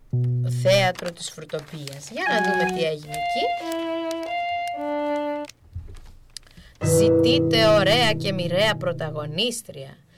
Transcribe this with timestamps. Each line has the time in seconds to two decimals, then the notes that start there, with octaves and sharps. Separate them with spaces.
0.13 B2
2.26 F#3 F#4 G#5
3.09 F5
3.64 E4
4.28 F5
4.76 D4
6.81 G2 B2 D#3 E4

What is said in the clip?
θέατρο της φρουτοπίας. Για να δούμε τι έγινε εκεί. Ζητείτε ωραία και μοιραία πρωταγωνίστρια.